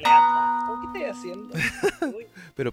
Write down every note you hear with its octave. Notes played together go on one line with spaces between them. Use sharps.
B3 A#5 F#6